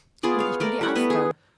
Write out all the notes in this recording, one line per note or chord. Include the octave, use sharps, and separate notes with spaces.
B3 F4 G#4 D5
C#5 F5
A3 A#4 D5
G3 E4 F#5
A3 B3 B4
G#4